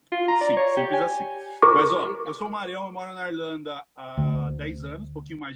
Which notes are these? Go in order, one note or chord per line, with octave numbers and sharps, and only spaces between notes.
F4
A#5
D5
C#5
G4
G#5
A#4 C#6 D6
D2